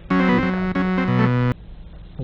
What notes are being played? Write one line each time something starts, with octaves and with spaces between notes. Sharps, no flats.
F#3 C#4
C4
B3
F#3 C4
F#3 C#4
C4
B2
A3